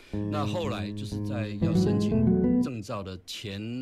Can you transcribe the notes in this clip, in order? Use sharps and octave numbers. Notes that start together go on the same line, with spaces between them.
G#2
G#2
G#2
G#2 E3
F#3
G#3
E2 B2 A3
F#3
B3